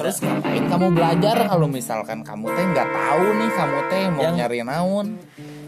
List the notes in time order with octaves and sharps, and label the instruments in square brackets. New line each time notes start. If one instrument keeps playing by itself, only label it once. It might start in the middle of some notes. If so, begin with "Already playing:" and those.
[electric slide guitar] D3 F#3 G3 C4 D#4
D3 G#3 A3 C4 D4 F4
F4
D#3 D4 F#4 A#5
G3 A#4 D#5 F5
D#3
[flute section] D4 E4 A#4 C5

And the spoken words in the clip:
terus ngapain kamu belajar kalau misalkan kamu teh nggak tahu nih kamu teh mau Yang- nyari naon